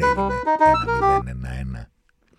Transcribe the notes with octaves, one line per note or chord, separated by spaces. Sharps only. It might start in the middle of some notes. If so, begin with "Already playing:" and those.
B4
G3
B4
D#4
D#4
E6
A#4
G4